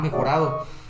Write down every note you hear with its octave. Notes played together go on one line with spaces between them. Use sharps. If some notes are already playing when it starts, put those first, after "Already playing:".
G#2 F#3 A3 F#4 G#4 D5
D#5 C#6